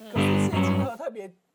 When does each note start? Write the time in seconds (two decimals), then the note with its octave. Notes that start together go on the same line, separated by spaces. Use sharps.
0.16 G2 D3 G3 B3 D4
0.53 G2 F#3 C#4